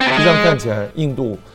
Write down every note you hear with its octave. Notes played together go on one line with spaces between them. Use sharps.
C4
B2
C3
G#3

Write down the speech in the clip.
所以这样看起来，印度